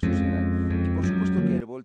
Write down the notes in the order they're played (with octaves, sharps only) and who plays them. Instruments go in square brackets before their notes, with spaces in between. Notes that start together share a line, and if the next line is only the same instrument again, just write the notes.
[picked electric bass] F2 [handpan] G#3 C#4 F4
[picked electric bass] F2
F#2
[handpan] D3 F3 A#3 C#4